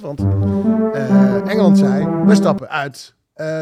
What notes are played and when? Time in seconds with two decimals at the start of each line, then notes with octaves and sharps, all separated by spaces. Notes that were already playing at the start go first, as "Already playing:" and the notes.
0.19 G2
0.41 G3
0.64 A3
1.09 G3
1.32 G3
1.55 G3
2.00 E3
2.23 G3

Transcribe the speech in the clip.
Want eh, Engeland zei, wij stappen uit eh,